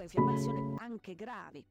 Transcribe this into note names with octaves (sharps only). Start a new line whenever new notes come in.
C#3 F#3 A3 B5